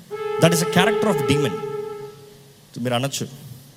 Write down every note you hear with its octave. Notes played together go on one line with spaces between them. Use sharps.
G#4 A4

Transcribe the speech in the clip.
That is a character of demon మీరు అనొచ్చు.